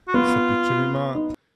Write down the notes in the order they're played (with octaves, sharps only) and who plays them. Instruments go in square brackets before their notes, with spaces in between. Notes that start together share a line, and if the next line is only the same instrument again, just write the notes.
[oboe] F#4
[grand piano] B3 [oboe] F4
[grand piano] D#4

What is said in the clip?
sa pičevima